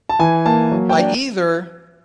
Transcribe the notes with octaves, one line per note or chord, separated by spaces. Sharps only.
A5
E3 G#5
A#3 A5
F#3
G5
D4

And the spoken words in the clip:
by either